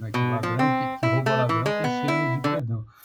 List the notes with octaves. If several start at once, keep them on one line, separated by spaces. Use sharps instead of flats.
B2
F3
C4
E4
A3
E3
G#3
B3
E4
D3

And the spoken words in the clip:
né? Que ladrão que, que rouba ladrão tem 100 anos de perdão.